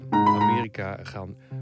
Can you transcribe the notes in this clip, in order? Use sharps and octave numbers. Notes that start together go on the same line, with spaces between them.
G#2 A#5
B5
A#5